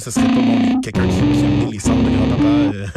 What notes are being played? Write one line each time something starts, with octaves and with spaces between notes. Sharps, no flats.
A#3 C4
D#1 F#2 F#3
C2 A2 A3 D4
C#2 G2 A#3 C4
C#2 G3 D4